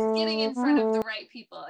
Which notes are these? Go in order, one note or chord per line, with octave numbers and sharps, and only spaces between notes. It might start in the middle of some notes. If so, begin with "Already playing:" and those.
Already playing: A3
B3
D4
A3